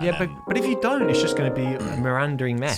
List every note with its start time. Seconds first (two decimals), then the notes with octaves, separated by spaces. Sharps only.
0.11 G#5 C#6
0.47 G3 C4 G#4
0.66 C5
0.99 C#3 B3 C4 D#4 A#4 C#5
1.38 A4 C5 D5 D#5
1.66 G#5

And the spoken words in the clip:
Yeah, but but if you don't, it's just going to be a meandering mess.